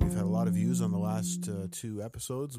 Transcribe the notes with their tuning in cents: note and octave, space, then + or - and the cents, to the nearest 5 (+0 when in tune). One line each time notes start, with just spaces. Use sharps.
F3 +20 D4 -25